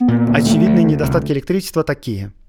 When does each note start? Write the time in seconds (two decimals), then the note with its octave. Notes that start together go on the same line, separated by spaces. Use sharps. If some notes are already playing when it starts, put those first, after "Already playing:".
Already playing: B3
0.08 A#2
0.27 D2
0.46 A3
0.65 D2
0.84 D2
1.03 C2